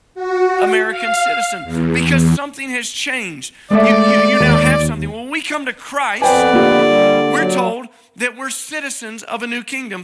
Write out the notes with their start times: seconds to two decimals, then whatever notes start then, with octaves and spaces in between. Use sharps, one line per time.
0.15 F#4
0.89 F5
1.64 E2
3.71 G#3 A3 D5 E5
4.40 D#2
6.22 F2 B3 B4 C5 D5 G5 G#5
6.53 D3 A#3 F4 G4
6.89 G3
7.38 F#3